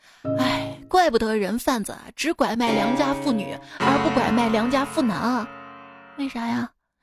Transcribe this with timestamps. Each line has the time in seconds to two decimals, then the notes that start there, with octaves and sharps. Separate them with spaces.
0.24 A1 C#3 D#5 E6
2.67 C#3 D#4 G4 F5
3.80 F#2 C#3 A3 F#4 B5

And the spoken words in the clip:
：“哎。”怪不得人贩子只拐卖良家妇女，而不拐卖良家妇男啊？为啥呀？